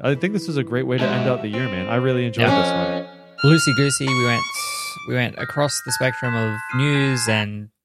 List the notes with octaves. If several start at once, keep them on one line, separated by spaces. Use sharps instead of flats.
E3
G#2 G#3 F#4 G4 E5 A5
C4
F2 C#4
F6
C#6
D6
D#6 F6 G6 A#6
A5 F#6 G#6
C6 F#6 B6 E7
C6 D#6 F6 C7 D#7
G#5 G6 G#6 D#7 E7
G#5 A#5 B6 F#7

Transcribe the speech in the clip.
I think this was a great way to end out the year, man. I really enjoyed Yeah. this one. Loosey goosey, we went we went across the spectrum of news and